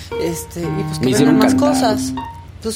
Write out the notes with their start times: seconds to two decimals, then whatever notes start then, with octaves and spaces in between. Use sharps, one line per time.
0.12 A#4
0.63 D#3
1.16 C3
2.17 A#5